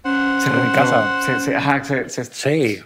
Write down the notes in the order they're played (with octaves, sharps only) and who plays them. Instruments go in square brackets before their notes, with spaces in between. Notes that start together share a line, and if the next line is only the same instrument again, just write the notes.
[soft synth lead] C#4 [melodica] C5 F#5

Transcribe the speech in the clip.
Se en mi casa. Se, se, ajá, se, sí,